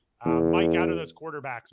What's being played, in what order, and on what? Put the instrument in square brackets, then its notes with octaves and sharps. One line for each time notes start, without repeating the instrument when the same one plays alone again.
[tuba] E2